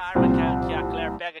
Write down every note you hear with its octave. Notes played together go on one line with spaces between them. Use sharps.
C2 A#2 F3 C4